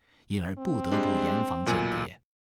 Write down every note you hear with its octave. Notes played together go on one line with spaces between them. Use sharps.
C4
G3 G#3 D4
B1 A#2 G#5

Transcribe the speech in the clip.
因而不得不严防间谍。